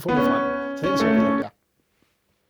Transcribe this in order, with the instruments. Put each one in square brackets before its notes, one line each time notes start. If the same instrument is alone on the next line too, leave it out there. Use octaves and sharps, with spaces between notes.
[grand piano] B3
C#4
C#4
A3
C#4